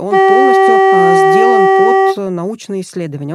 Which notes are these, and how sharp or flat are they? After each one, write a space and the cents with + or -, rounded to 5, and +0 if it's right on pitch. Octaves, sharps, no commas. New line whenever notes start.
G4 -30